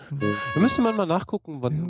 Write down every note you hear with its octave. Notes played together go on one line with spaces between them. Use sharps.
G#2 C#5
G#2